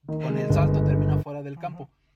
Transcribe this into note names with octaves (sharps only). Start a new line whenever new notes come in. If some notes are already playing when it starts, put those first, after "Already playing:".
D#3
G#3
G1